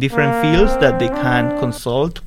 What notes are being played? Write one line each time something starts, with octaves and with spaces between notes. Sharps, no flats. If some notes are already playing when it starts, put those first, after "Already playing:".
A#3
C4
D4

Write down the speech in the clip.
different fields that they can consult,